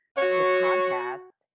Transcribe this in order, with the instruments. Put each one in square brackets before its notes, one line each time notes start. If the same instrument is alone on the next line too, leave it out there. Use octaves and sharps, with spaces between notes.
[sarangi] F#4 [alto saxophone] C#5